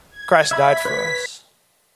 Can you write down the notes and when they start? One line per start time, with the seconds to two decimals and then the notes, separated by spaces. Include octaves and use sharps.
0.11 G#6
0.51 E5 B5 B6
0.85 B4 C#5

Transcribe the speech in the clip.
Christ died for us.